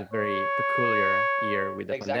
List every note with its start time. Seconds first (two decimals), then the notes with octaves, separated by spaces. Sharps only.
0.13 C#5